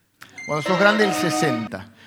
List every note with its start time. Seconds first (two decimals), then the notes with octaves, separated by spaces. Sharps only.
0.38 C7
0.66 E4 C5 D5 A#5
1.01 D#4 F#5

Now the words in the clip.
Cuando sos grande, el 60.